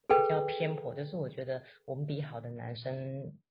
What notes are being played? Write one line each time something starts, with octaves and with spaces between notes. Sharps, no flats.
G#4 A4 B4 G5